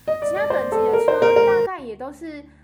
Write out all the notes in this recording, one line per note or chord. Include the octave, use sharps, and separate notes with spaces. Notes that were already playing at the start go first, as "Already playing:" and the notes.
D#5
D5
D5
C5
A4
A#4
C5
A#4
A#4